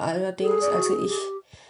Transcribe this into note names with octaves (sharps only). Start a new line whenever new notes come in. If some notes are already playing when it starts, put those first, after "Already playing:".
G#4 A4
D5
F#4
G4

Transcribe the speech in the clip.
Allerdings, also ich,